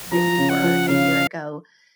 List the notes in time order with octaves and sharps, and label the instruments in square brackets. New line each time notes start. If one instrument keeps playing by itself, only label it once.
[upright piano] F3 [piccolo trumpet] A#5
[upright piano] C#3
[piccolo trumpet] F#5
[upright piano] F3
[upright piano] C#3 [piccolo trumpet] F5